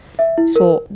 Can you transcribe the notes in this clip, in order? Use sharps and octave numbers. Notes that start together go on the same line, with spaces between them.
E5
E4
A#4